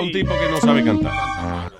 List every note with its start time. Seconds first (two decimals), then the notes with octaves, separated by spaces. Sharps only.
0.22 C2 C#5 D5 B5
0.63 A#3 D#4
1.01 G1 G5 C#6 D6
1.33 F2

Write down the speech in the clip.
un Sí. tipo que no sabe cantar.